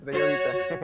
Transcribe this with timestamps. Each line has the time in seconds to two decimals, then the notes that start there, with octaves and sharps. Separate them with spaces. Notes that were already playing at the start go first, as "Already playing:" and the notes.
0.13 F#4 C#5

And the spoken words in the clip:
traía ahorita.